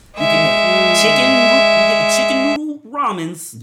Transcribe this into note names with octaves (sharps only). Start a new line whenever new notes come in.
G#3 E5